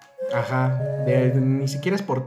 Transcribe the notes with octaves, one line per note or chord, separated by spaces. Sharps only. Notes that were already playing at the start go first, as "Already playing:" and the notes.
C5
C#5
D5
C#3 D#5
D5
D#5
C#5
D5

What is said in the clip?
Ajá, de, ni siquiera es por